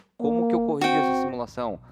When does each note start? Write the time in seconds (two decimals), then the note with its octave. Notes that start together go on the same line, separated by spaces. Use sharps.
0.21 A#3
0.81 C4 F#4 G5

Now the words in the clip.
Como que eu corrijo essa simulação?